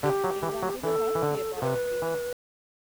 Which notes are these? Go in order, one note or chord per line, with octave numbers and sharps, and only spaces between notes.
D3 G4
F#3
E3
F#3
E3 A4
E3
D3
A4
C3 B4
E3